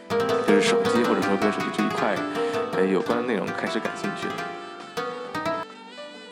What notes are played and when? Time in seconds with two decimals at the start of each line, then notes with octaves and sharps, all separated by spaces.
0.10 G#3 A#3
0.20 C4
0.29 A3 B3
0.48 G#3 A#3
0.67 A#3 C4
0.85 B3 C#4
0.95 D#4
1.04 C4 D4
1.22 F4 G4
1.42 E4 F#4
1.60 F#4 G#4
1.78 F#4 G#4
1.90 G#4
1.97 F4 G4
2.16 D4 E4
2.35 A#3 C4
2.53 A3 B3
2.73 A#3 C4
3.06 B3 C#4 D4
3.47 F4 G4
3.66 E4 F#4
3.85 F4 G4
4.04 F4 G4
4.22 G4
4.30 G#4
4.38 F4 G4
4.97 B3 C#4
5.35 D#4
5.45 E4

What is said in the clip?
就是手机或者说跟手机这一块呃有关的内容开始感兴趣的？